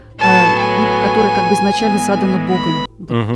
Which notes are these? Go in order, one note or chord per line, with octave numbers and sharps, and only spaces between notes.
A2 F#3 B3 A5
G#5
A2 E3 G#3 B3
B5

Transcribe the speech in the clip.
ну, которая как бы изначально задана Богом, вот, Мгм.